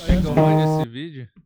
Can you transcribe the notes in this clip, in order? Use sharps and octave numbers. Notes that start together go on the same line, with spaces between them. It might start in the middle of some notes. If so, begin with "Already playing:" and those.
F3
D#3
B2
D#3